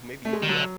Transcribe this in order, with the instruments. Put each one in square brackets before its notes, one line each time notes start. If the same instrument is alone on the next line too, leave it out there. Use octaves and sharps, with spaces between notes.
[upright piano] A3
G#3
[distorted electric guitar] D#3 [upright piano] G3
[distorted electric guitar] D3 [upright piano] F#3